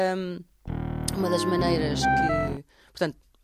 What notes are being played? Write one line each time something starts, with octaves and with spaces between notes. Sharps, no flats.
D#1
G#2 F4
C#2 C3
G5
F1 E5